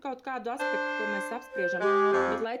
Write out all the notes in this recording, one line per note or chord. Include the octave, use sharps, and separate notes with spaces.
D4 C5
C5
G#3 G4
F2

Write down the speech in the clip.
kaut kādu aspektu, ko mēs apspriežam, bet lai